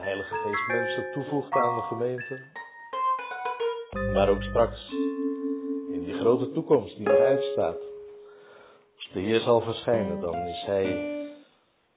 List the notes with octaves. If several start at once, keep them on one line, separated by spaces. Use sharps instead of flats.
A6
A4 A#5 G#6 E7
C#6 E6 G#6 B6 C7
F#4 C5 G#5 G6 A6 D7
F5 F#5 A#5 C#6 D6 B6
G#6 A6 E7
A#5
C5
B4
F#5
B4
A#4
A1 G#2 G3 C5 D#6 A6
C4 C#4 A4
G#4 C#5
G3
F5
D4